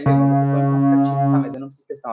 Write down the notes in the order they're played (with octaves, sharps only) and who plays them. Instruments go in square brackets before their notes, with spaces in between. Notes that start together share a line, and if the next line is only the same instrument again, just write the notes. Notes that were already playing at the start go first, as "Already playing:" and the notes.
[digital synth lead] C#3